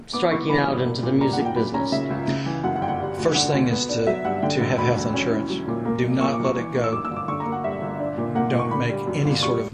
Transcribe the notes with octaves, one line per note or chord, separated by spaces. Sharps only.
B3 D6
E4 C#6
E3 B5
G2
A#3
A#2
G3 A#5
F#5
A#2
G5
F#3 B5
C#4 A#5
C#3 E5
C#2
C#3
E3
F#2 F#5
F#5
G1 G5
F#5
G3
D2
D3 F#5
D2
B3
D4
F#3 E5
G2 F#5
D3 G5
E1
D2 B5
E1
C#4
E4
F#3
A#2
A#3
B1
A#2 C#6
D6
B1
C#6
E3
A#3
E6
F#2 D6
E6
G1
D6
D3 C#6
A#5
A#3
F#5
G2 E5
G1
D4
A#2
A#3 F#5
A#2
C#6
D3 B5
G3
F#2
G1
G3 C#6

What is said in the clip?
striking out into the music business? First thing is to to have health insurance. Do not let it go. Don't make any sort of